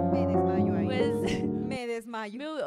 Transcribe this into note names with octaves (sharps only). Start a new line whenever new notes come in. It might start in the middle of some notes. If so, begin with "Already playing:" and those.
Already playing: F#2 F3 F4
F#2
F3 F#4
G#2
G#2
D2 A#4
F#3
D2